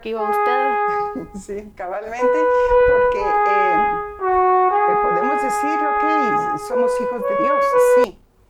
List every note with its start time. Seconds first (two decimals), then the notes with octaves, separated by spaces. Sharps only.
0.18 G#4
2.20 B4
2.69 B4
3.20 G#4
4.21 F#4
4.71 G#4
5.20 G#4
6.71 B4
7.22 C#5
7.72 B4